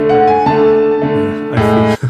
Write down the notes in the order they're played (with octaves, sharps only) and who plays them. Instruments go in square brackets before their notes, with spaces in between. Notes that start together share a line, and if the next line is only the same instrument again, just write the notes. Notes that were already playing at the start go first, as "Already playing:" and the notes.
Already playing: [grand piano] D3 A3
F#5
G#5
D3 A3 A5
D3 A3
A2 G#3